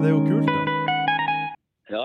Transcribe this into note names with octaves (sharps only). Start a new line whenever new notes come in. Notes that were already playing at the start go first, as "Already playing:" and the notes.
Already playing: D#3 G#3 C#4 A#4
B4
B4
F#5
G#5
A#5
G#5